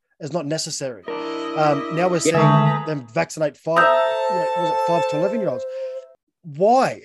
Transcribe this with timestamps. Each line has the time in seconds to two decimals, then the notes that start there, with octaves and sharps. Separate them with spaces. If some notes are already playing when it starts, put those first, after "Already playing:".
1.08 D4 E4 A#4 D#5
2.34 D3 D#3 G#3 A3 G#4 B4 E5 A#5
3.77 A4 C5 E5 A5 A#5 D#6 E6 G6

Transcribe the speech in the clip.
It's not necessary. Um, now we're yeah. seeing them vaccinate five, you know, was it five to eleven year olds? Why?